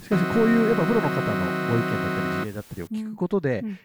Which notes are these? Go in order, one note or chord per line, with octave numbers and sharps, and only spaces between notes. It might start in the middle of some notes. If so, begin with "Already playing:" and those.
D#3 F#3 C4 F#4 D#5 E5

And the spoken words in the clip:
しかし、こういうやっぱプロの方のご意見だったり事例だったりを聞くことで、うん。